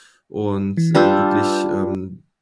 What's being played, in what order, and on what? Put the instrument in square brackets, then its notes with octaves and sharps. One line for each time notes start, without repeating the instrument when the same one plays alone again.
[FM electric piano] E3
[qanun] G3 D4 F4 [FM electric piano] B4 E6 G6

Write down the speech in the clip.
Und äh, wirklich ähm,